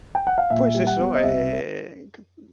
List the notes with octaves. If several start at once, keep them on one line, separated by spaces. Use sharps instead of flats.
G5
F#5
F5
A#2 E5
G3
F#5
B3
D#5
C2 E5